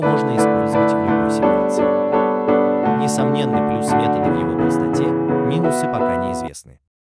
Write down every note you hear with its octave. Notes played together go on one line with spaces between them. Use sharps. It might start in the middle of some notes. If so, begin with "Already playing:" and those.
D3 A3 E4 B4 D5
D3 A3 E4 B4 D5
D3 A3 E4 B4 D5
D3 A3 E4 B4 D5
G3 B3 D4 A4 C#5
G3 B3 D4 A4 C#5
G3 B3 D4 A4 C#5
G3 B3 D4 A4 C#5
D3 A3 D4 F#4
D3 A3 D4 F#4
D3 A3 D4 F#4
D3 A3 D4 F#4
C#3 E3 B3
C#3 E3 B3
C#3 E3 B3
C#3 E3 B3
B3 F#4 B4 E5
B3 F#4 B4 E5